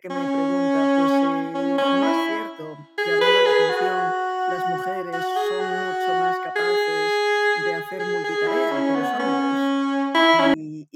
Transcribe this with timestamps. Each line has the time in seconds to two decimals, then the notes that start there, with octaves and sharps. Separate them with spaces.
0.10 C#4
1.54 C#4
1.78 C#4
2.02 E4
2.98 G#4
3.21 B4
3.46 G#4
3.69 F#4
5.13 F#4
5.36 G#4
5.60 F#4
6.56 G#4
7.99 G#4
8.24 G#4
8.47 E4
8.71 C#4
8.96 B3
9.20 C#4
10.15 E4
10.39 C#4